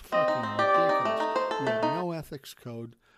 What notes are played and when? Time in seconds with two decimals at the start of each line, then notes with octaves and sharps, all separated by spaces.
0.12 C4 D#5
0.28 D#4
0.43 C4
0.58 G4 D5
0.74 C4
0.89 D#4
1.05 A3
1.20 D#4
1.36 C5
1.51 A4
1.67 A3
1.83 D#4